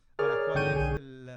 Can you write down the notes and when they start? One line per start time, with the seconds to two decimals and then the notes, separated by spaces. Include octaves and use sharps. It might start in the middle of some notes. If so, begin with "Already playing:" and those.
0.19 G#4 A#4 C#5 D5 F6
0.54 G#1 D3 G5 C#6 G6 D#7
0.74 B1 G#4